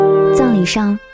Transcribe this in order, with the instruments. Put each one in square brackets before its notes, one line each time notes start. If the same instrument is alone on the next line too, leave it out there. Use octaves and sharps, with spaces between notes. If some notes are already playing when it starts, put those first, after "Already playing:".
Already playing: [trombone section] D#3 G3 G4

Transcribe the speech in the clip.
葬礼上，